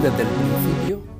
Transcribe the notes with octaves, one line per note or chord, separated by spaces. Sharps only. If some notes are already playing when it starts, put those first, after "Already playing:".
Already playing: B2 F#3 B3 C#4
C#3 F#3 B3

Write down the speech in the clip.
desde el principio,